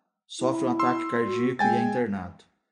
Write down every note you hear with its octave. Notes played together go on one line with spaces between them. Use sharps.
E4
C6 E6
F#4
G#3 G5 G#5 A6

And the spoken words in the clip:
sofre um ataque cardíaco e é internado.